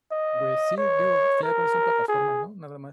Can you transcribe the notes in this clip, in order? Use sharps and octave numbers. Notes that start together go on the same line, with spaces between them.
D#5
C#5
A#4
G#4